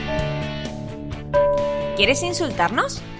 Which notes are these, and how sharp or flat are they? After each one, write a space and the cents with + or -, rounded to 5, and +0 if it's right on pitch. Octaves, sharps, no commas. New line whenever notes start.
D#5 +0 A5 +0
D5 -25 B5 +0